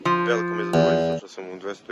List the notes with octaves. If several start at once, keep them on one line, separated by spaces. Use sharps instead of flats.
F3
E2